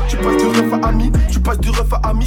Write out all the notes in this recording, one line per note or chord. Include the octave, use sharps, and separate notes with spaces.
G3 D4 F#4 A#4
A#2 A3 D#4